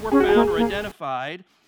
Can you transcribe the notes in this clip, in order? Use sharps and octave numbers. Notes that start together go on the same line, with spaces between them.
C#4 G#4
F#4
G#4
A#3
A#3